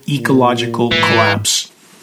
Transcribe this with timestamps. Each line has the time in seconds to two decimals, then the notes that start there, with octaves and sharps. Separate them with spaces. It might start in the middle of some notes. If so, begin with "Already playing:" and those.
0.18 A#2
0.91 G#2 E3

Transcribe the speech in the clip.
ecological collapse.